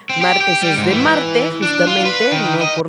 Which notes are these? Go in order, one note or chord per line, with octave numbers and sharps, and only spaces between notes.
C4
G4
G4
G3
G#2
E3
D4
F4
B4
D#3
D#5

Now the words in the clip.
martes es de Marte, justamente, no por